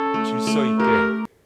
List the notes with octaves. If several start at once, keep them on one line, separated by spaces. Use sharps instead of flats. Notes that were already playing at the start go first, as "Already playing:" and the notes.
Already playing: C#4 A4
A3
A3
G4 A#4